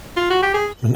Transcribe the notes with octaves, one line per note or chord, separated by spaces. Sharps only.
F4
F#4
G4
G#4